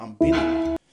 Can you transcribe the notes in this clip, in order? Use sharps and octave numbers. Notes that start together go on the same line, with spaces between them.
E4